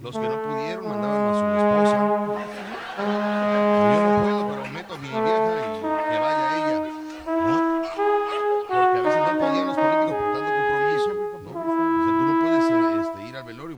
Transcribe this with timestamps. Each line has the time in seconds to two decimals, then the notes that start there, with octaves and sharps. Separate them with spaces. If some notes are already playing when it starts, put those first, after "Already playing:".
0.14 A3
0.85 G#3
2.99 G#3
5.13 A3
5.84 D#4
7.27 E4
7.98 G#4
8.70 F#4
9.05 D#4
9.42 C#4
9.77 D#4
10.12 G#4
11.56 E4